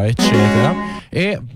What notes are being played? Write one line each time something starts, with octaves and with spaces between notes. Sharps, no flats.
F#3 G#3 B3
C#4 F#4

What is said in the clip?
eccetera. E